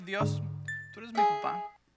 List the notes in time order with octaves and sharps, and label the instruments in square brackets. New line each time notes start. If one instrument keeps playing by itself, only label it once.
[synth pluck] G#2 D3
A6
[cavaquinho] G#4 E5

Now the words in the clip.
Dios, tú eres mi papá